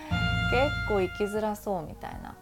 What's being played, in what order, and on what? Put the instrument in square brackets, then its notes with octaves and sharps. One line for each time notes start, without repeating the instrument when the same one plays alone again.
[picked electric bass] A1 F2 [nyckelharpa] F5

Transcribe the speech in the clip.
結構生きづらそうみたいな。